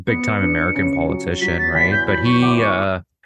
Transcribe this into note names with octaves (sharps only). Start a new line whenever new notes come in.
B3 C#7
D4
C#3
F#3
F#3 B6
A6
E2 B6
G6
F#3 B5
C#6
E2 D6
C#6